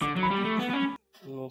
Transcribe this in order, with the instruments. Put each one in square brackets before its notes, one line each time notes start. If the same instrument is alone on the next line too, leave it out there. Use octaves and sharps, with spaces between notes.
[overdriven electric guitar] D3 [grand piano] D6
[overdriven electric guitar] F#3
[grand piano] B5
[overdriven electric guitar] G3
A3
B3
B3
C#4